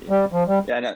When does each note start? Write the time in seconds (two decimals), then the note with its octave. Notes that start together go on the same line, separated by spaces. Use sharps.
0.10 G3
0.32 F3
0.48 G3